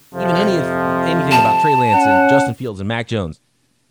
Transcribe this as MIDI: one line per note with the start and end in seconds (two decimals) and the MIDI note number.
0.14 1.65 41
0.14 1.65 48
0.14 1.65 53
1.31 2.44 81
1.94 2.48 61
1.94 2.48 78